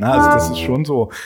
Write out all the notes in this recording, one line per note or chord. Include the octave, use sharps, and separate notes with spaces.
E2 D4
E2
E2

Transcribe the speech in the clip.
Ne? Also das ist schon so,